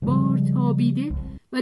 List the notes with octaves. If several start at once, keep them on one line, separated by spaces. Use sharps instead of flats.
C#3 F3 G3 G#3
C2